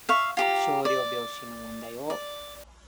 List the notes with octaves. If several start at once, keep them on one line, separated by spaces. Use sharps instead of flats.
E5 F5 C#6
F4 G4 A#5
D5
D5